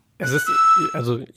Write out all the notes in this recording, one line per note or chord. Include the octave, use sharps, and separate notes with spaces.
F#6
F#6
E6